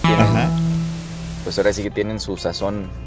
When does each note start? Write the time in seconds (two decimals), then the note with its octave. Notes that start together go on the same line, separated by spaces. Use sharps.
0.04 E3 E6